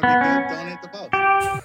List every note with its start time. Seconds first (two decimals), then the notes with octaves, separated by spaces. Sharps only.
0.03 B3
0.21 C#4
1.13 G4